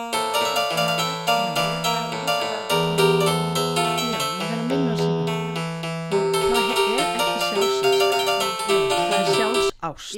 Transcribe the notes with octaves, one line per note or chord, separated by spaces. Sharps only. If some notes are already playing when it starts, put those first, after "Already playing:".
Already playing: A#3
A2 A4 C5
A#4 D5
A2 E5
D5 F5
E3
D5 F5
F5
A2 E5 G5
A#3 D5 F5
E3 D5 F5
A#3 E5 G5
A2
D5 F5
A2
E2 A#4 D5
E2 G4 A#4
D5
E2 A4 C5
E2 C5 E5
F4 A4
A3
E5 G5
A3
C5 E5
E3
E2
E2
A3
E3
E3
C3
A4 C5
C3
G4 A#4
A3
G4 A#4
F3 F4 A4
A#4 D5
F3
D5 F5
C3
E5 G5
C3 F5
G5
D5 F5
C3 F5
G5
D5 F5
A3 C5 E5
A4
A3 E4 G4
D4 F4
F3
D4 F4
C3
E4 G4
E4 G4